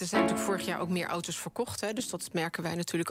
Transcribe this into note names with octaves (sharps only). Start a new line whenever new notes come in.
A3 C#4 E4 F4 C#5